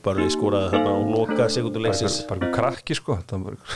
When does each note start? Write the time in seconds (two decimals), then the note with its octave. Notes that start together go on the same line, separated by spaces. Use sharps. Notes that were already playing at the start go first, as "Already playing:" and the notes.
0.17 A#3 D#4 G4
0.73 A#3 D#4 A4 C5 F5
1.29 A3 D4 A4 C5
1.85 D#4 A#4 D5 F5
2.41 C4 F4 C5 D#5